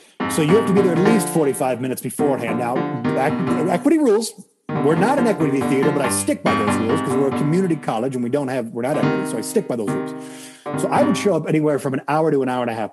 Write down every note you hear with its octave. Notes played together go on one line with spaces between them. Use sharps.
F2 G#2
G#2 C3
C3
B2 D3
D#3
D3 F3
C3 D#3
D3 F3
D3 F3
C3 D#3
B2
C3
B2 D3
D#3
B2 D3
F3
C3 D#3
D3 F3
C3 D#3
B2 D3
D3 F3
G2
F2 G#2
G2 B2
G#2 C3
B2 D3
B2 D3
D3
C3 D#3
C3 D#3
D3
C3 D#3
B2
G#2 C3